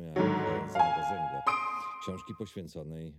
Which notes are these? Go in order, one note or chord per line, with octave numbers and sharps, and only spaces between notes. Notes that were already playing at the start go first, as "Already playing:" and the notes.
G#2 D3 D#3 F#3
F5 G#5
C6 D#6 D7